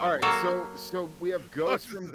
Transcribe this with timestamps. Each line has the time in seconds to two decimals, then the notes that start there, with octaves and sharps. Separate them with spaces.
0.22 F#3 A#3 F#4 A4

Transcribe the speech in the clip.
all I'm right. like- So, so we have ghosts is from.